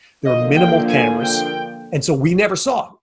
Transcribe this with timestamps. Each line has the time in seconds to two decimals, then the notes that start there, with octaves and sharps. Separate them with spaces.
0.24 D3 F3 A#3 D#5
0.56 G5
0.88 G#5
1.21 G5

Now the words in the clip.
There were minimal cameras. And so we never saw.